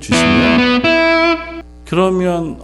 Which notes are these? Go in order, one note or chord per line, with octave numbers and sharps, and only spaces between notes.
B3 E4
B3
E4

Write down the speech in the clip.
주시면 그러면